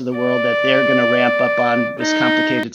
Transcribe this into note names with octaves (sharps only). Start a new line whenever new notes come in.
D5
D#4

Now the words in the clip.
of the world, that they're going to ramp up on this complicated